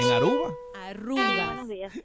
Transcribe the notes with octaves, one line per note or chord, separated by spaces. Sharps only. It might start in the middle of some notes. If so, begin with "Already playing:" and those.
Already playing: B4
G4